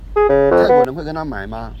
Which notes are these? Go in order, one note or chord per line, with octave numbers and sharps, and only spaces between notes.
G#4
C#3
F2
B3